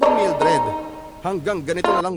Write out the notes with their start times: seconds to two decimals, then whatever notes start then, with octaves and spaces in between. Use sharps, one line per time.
0.03 D#4
0.06 D4
0.41 D#4
1.84 F4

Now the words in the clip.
ba Mildred? Hanggang ganito na lang